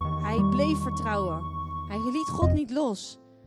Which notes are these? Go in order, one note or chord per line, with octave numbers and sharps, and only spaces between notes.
E2 D#3 C#6
G3
G#1 F2 C3 D#5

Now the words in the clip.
Hij bleef vertrouwen. Hij liet God niet los.